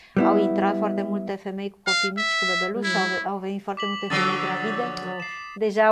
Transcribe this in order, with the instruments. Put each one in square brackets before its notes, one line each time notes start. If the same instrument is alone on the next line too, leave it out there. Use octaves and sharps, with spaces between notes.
[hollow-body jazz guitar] G3 B3 E4
[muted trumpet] F5
E5
E4
[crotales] D6 B6 F#7
[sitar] D3 F3 F#3 [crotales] D#6 A6
[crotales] C7 E7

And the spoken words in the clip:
au intrat foarte multe femei cu copii mici, cu bebeluși, uh-huh. au, au venit foarte multe femei gravide. Oh. Deja